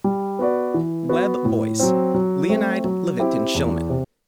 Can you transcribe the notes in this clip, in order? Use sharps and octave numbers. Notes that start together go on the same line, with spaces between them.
G3
B3 F#4 B4 D5
E3
B3 F#4
A2
F#3 C4
F#3
A3 C4
F#3
C4 E4 G4
E2
C3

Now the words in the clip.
Webb Boys, Leonide Levitin Shillman.